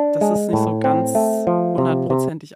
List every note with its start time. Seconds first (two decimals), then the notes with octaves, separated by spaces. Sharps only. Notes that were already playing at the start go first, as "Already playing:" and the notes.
Already playing: D4
0.21 G#3
0.53 A2
0.84 C4
1.15 A3
1.47 F3
1.78 C3
2.10 C3